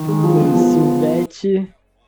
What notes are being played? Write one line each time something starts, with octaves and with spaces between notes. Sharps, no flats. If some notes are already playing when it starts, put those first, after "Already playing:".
Already playing: D#3
G#3
F3
B3
F3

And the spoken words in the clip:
Foi o Silvete.